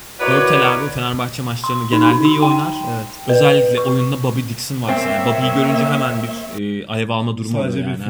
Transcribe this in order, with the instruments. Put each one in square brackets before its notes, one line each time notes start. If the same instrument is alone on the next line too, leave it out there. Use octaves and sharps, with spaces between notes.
[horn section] E4 F#4 A#4 B4 C#5 D5
[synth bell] C6
D#4
D#4
C6
G5
B4
C#6
[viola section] A#3 C#5 E5 [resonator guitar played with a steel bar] C4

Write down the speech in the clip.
Örtel abi Fenerbahçe maçlarını genelde iyi oynar. Evet. Özellikle oyunda Bobby Dixon varsa. Yani Bobby'yi görünce hemen bir e, alev alma durumu sadece oluyor bir yani.